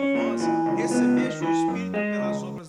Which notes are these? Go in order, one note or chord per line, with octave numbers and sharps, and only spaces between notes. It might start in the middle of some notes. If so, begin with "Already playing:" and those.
Already playing: C#4
A#2
E3
C#2
B3
D#3
E3
F#2
G#3
C#2